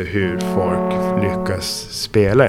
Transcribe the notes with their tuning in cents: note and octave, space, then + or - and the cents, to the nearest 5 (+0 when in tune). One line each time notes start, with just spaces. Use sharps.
F#3 -15 A3 +0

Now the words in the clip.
hur folk lyckas spela